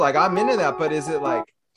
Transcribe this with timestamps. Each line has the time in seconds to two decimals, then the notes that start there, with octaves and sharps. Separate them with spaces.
0.03 A5
0.16 F#4
0.36 G#4
0.58 D#6
0.87 A5
1.07 G#5
1.25 E4